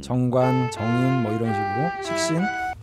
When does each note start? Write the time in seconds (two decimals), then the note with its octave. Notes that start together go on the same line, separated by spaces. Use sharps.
0.41 A4
0.77 F4
1.44 G4
2.08 E4
2.40 F#5